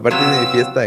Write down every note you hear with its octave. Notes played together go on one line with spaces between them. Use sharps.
C3 F#3 B3 F5 E6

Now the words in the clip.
partir de mi fiesta